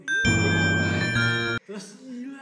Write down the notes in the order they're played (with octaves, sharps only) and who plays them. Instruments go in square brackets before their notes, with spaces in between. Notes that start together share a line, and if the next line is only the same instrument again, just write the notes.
[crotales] G6
[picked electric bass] G2 A#2 E3 [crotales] D7 G7
[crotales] A6 D7
[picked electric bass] A#2 [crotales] F6 G#6